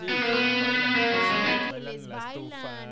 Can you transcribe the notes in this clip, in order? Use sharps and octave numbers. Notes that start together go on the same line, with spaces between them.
B3
A#3
B3
A#3
F#3
G#3
B3